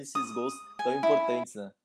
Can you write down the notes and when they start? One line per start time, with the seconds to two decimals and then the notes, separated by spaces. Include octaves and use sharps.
0.15 D#6
0.79 G#5
1.03 E4